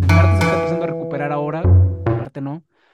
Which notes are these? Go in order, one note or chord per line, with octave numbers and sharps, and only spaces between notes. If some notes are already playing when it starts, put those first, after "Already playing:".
Already playing: F#2
E3
E3
F#2
A#2